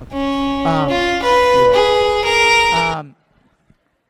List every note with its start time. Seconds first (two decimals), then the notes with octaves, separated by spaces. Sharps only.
0.13 C#4
0.89 F4
1.23 B4
1.73 G#4
2.25 A#4